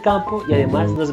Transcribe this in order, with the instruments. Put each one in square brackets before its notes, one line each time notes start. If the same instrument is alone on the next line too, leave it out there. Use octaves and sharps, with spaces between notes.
[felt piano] G#5
C6
A#1
G#2